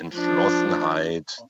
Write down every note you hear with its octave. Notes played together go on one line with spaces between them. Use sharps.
F3 D4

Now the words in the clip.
Entschlossenheit,